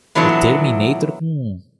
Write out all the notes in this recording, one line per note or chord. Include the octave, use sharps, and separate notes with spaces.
A#2 E3 F#3 A3 B3 D4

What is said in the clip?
o Terminator com